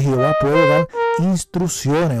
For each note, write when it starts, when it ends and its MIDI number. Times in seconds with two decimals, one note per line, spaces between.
0.16 0.44 75
0.54 0.81 72
0.95 1.18 70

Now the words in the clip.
Jehová puede dar instrucciones,